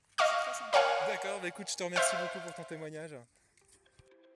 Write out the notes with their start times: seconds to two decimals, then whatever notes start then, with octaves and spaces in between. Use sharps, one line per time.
0.18 D#5 F5 C#6 F6
0.73 A#4 C#5 F5 F#5 G#5
1.96 C5 E5 F5